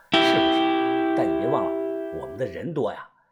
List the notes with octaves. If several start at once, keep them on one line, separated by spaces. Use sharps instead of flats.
E4 G4